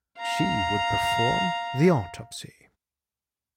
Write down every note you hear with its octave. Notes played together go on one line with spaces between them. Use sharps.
F5 A#5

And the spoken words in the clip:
she would perform the autopsy.